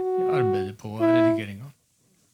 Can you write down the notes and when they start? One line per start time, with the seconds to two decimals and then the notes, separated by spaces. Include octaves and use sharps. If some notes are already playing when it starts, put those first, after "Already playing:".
Already playing: F#4
1.00 E4